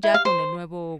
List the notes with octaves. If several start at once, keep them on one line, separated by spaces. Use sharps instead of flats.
E4
F5
C5